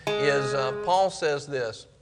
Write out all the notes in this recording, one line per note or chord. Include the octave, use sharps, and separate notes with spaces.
G#3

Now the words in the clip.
is uh, Paul says this,